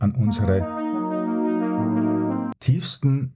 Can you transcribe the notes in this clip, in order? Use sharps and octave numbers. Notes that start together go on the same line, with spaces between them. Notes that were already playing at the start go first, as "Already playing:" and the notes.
A#3
A#3
D#4
D#4
F#3
D#4
A#3
D#4
A#3
A2
A#3
A#3
C4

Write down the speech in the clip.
an unsere tiefsten